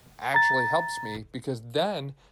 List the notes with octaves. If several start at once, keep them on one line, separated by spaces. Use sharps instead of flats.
A#5 A6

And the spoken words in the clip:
actually helps me because then